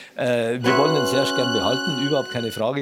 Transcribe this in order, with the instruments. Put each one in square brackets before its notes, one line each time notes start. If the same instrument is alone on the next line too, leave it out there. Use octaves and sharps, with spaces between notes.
[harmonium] C#4 [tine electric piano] F#4 F#5 C6 [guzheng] B4 C#5 E5 [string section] F#6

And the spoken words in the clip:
Äh, wir wollen den Serge gern behalten, überhaupt keine Frage.